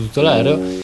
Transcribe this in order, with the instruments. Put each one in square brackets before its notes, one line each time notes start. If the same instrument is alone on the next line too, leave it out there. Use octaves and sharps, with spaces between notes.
[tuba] F#2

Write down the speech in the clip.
tutto l'aereo,